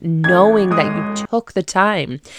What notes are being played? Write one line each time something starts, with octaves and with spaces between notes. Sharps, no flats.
A1 G#6
G#3 D#6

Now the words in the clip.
knowing that you took the time.